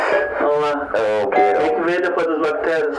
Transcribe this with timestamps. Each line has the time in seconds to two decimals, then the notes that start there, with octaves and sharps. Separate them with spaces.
0.12 D5
1.33 D5 F#5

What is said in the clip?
Vamos lá. É o que? Quem que veio depois das bactérias?